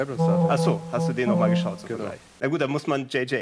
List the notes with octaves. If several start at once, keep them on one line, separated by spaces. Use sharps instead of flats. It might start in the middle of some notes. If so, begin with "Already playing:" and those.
E3
F3
E3
E3
E3
G#3
F3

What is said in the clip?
Abrams Star Trek. Ach so, hast du den noch mal geschaut zum Genau. Vergleich? Na gut, da muss man J.J.